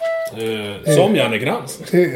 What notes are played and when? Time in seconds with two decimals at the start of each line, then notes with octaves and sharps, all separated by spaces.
0.01 E5
0.86 D5
1.16 C#5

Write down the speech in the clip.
eh, som Janne Krantz.